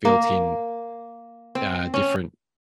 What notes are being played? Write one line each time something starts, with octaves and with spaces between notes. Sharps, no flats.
A#3
C4
C#4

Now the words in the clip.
built in uh, different